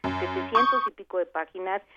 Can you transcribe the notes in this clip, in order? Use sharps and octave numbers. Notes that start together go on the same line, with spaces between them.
F#2
C#6 D#6 G6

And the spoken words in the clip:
700 y pico de páginas,